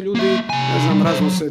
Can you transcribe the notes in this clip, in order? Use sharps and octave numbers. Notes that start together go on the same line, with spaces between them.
A#3 E5
C3 G#5
G3
B1 C5
F#3